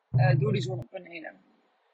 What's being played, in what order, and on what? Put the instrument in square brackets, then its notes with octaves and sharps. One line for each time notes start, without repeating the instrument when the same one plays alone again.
[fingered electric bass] B2 D3